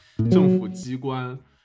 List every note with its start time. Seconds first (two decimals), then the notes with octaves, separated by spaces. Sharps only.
0.19 A2
0.25 A#2
0.32 F#3